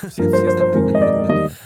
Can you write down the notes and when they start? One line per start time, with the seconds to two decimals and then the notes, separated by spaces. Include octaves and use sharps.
0.19 G2 F3 A#3 A#4
0.33 C5
0.47 C5
0.60 C5
0.74 F2 D#3 G#3 A#4
0.95 D#5
1.02 D5
1.28 D#3 G3 A#3 D#5